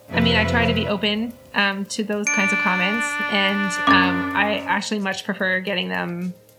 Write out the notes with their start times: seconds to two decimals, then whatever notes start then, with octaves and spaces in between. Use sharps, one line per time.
0.11 F2 C3 B4 E5
2.27 D4 D7
3.87 F#2 D6 A6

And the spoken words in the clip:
I mean i try to be open um, to those kinds of comments and um, i actually much prefer getting them